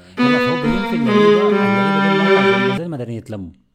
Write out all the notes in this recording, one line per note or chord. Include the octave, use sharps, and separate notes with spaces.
B3
A#3
G#3
G3